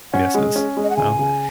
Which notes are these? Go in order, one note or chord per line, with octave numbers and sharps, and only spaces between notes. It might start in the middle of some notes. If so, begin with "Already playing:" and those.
C#4 F#5
G#3
C#4
G#3
D#5
F#5
C#2 G#5
C#3